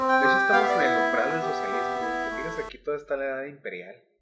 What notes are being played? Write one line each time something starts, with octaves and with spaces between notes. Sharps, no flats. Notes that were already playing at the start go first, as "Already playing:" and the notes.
Already playing: C4
G5
G4
B3 F5
E5
D5
E4 E5
B3
G4
B3
E4
A3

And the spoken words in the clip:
De hecho, estamos en el umbral del socialismo. Si te fijas, aquí toda está la edad imperial.